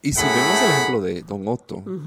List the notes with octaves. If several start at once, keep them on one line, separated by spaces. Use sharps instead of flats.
F#2 A2 A3 G#4 F#5 B5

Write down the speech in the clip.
Y si vemos el ejemplo de Don Otto,